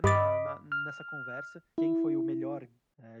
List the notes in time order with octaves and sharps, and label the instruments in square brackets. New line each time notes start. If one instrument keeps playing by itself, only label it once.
[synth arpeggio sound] G2 A6 [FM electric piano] D#5 B5 D6
[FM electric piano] F6
E4